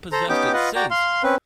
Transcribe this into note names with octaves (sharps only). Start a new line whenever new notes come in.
A4 C5 A#5
B3 C#4 D#4 G4 G5 D6
F4 B4 D#5 F#5
F#4 D5 G5 A#5
F5 C6
C4 C#4 B4